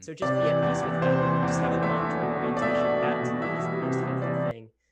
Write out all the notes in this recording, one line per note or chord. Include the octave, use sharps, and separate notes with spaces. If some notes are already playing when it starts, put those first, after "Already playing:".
C3 D5
E3
E2
E2
C3 C5
E3
E2
E2
A3 E5
D4
B2
B2
D5
A3 E5
D4
B2
B2
E3 E5
G3
C3
C3
E3 D5